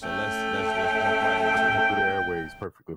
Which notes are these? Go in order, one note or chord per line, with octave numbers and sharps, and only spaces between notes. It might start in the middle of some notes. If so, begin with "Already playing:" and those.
A3 C#4 G5